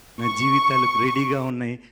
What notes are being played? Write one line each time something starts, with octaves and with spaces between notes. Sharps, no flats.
C#6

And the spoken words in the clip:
నా జీవితాలు రెడీగా ఉన్నాయి.